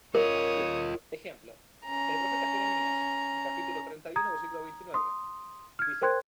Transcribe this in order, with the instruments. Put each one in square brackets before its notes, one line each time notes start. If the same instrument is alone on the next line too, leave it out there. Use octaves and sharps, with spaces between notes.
[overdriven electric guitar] F4 D#5 [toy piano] A#4 [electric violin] C#5 D#6
[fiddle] C#4 A#5
[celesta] A#5 D#6 G#6
C6 D#6
F6 G#6
A#4 C5 G5 C6 F#6 G#6